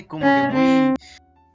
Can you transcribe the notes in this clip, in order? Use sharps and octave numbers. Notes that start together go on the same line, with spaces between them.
C#4
C4